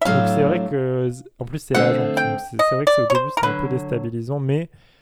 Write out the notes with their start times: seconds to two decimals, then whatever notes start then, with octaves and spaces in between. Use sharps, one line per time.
0.02 E5
0.05 A2 F#3 A3 D4 F4 F5
1.74 D3 F3 A3 C4 F#5
2.17 G5
2.59 D#5
2.87 D5
3.10 C#5
3.15 C5
3.37 A#4
3.43 D3 F#3 B4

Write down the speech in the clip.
Donc c'est vrai que, en plus, c'est l'agente. Donc c'est vrai que au début, c'était un peu déstabilisant, mais